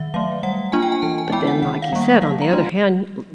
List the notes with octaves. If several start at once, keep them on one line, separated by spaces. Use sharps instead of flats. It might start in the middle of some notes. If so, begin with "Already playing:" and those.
Already playing: D#3 E5
F#3 A3 F5
G3 F#5
A#3 D4 F4 G#5
G5
G#5
E3 A5
G#5
G#3 B3 E4 G5
F#5
D#3 F#5
F5
G3 A#3
F#5
F#3 F5
A#5
A3 D4 F4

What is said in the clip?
But then, like he said, on the other hand,